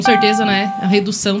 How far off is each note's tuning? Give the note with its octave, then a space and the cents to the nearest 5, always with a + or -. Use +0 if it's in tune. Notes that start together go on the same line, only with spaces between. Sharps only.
G5 +0 D6 +0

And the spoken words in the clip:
certeza, né? A redução